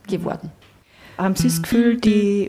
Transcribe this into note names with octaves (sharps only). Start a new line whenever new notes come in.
E3
B3
A3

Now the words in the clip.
geworden. Haben Sie das Gefühl, die